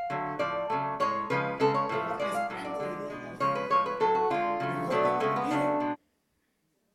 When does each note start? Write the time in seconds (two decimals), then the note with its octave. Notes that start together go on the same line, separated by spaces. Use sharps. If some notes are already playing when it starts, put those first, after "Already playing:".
Already playing: F5
0.10 D3 F#3 A3
0.39 A2 F3 D5
0.70 C#3 F#3 A3
1.00 A2 G#3 C#5
1.30 C#3 F3 G#3 B4
1.60 C#3 G#3 A4
1.74 C#5
1.89 A2 F3 A3
2.20 A2 G#3 D5
2.34 F5
2.50 A2 F#3
2.65 D5
2.80 D3 G#3
3.10 B2 G#3
3.40 C#3 F3 G#3 C#5
3.55 B4
3.70 A2 F3 G#3 C#5
3.86 B4
4.00 A2 F#3 A3 A4
4.15 F#4
4.30 D3 G#3 F4
4.60 C#3 F#3 A3
4.90 B2 F#3 A3 D4
5.05 B3
5.20 C#3 G#3 A3
5.36 B3
5.51 C#3 F#3 A3 D4
5.80 B2 G#3